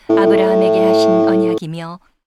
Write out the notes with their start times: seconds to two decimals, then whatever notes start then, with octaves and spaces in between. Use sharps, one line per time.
0.09 A2
0.26 A2